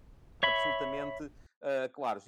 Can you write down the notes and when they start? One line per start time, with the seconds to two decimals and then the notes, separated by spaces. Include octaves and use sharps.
0.43 C#5 E5 B5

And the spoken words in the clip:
absolutamente uh, claros.